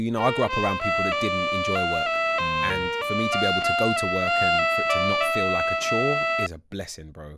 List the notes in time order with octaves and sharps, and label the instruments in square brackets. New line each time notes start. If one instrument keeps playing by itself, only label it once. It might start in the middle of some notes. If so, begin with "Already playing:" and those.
[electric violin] A#4
C5
E5
D5
F5
E5
C5
A#4
D5
F5
F5
E5
F5
E5
D5
E5
E5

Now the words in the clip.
You know, I grew up around people that didn't enjoy work, Mm. and for me to be able to go to work and for it to not feel like a chore is a blessing, bro.